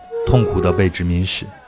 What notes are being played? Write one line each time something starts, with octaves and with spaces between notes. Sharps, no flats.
A#4
F#4
G#4
F#4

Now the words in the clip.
痛苦的被殖民史，